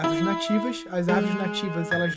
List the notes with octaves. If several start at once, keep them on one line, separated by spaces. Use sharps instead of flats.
E4
G#3
G#6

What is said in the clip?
árvores nativas. As árvores nativas, elas